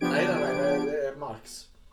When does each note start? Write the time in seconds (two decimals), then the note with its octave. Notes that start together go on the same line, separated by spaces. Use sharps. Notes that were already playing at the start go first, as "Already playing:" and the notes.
0.01 F3 B3 D4 G4 G#6 D7